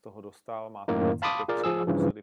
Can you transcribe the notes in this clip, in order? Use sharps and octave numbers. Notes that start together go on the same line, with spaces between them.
F#2 A2 D#3 A#3 D#4
F5 A5 B5 C6 D6 D#6
F4 G#4 A#4 D5
F3 G#4 E6
G2 C#3 E3 F3